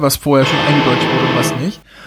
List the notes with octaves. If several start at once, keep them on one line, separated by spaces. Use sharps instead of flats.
D#3 E3 G#3 A3 C5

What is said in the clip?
was vorher schon eingedeutscht wurde und was nicht.